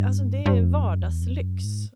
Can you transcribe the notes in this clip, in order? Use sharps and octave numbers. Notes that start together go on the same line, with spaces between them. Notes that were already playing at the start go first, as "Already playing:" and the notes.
Already playing: G2
G2
F#2
F2
F#2
E2
F2
F#2
G#2